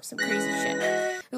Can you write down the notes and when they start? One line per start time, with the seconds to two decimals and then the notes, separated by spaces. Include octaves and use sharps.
0.18 E3 G#3 C#4 B4 F#6 A#6 B6
0.81 F#4 D#5